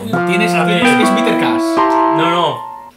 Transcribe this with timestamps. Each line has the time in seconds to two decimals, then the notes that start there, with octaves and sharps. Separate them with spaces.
0.13 F3 F5 D6
0.82 B3 G5
1.02 E4 C#5
1.77 G4 A5 A#5 C6